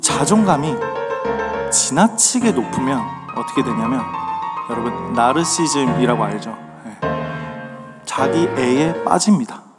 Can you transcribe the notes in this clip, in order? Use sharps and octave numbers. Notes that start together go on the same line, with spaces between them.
F1 D#2 C#3 A3 C#4 A#4
A#4
A4
A#4
A4 C5
A#4 C#5
A4 C5
C#2 C#3 A3 A#4
A4 C5
A#4 C#5
F#1 F2 C#3
A5
A#5
C6
A#5 C#6
D#6
A#5 C#6
F#1 F2 D#3 C6 D#6
A#5 C#6
C6 D#6
A#5 C#6
A5 C6
A5 C6
A#5 C#6
C6 D#6
F1 F2 C3 A#5 C#6
A#5 C#6
A#5 C#6
C6 D#6
A#5 C#6
A#5 C#6
A5 C6
D#2 D#3 F#3 C#5 F5
D#2 C#3 A3 C5 D#5
A1 A2 F#3 A#3 A#4 C#5
A#4
A4 C5
A#4 C#5
A#4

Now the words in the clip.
자존감이 지나치게 높으면 어떻게 되냐면 여러분 나르시즘이라고 알죠? 예. 자기 애에 빠집니다.